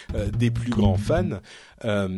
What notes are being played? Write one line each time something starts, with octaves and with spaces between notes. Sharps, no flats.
F2
G2
G#2
A#2
G#2
G2
G#2
A#2
G#2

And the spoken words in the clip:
euh, des plus grands fans